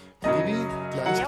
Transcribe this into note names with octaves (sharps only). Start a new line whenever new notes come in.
F#2 C#3 F#3 D#5
F#3 F#5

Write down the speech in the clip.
Vibi, gleich Ja.